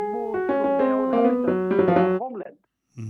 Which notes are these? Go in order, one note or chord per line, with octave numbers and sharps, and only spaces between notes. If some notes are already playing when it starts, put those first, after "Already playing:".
Already playing: G#4
F#4
C#4
C#4
C4
A#3
B3
F#3
G3
F#3
F3
F#3